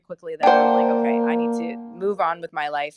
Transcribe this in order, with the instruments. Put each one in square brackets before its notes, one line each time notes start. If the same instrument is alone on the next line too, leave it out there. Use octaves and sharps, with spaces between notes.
[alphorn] A#3 [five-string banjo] D4 C5 [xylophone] F#5 G5